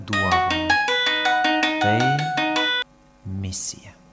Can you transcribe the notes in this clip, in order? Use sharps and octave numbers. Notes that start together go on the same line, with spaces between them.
D#5
F#4
D#4
G#5
B4
D#4
F#5
D#4
D#4
F#5
F#5
F#5
D#4
B4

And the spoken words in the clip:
dovaną. Tai misija.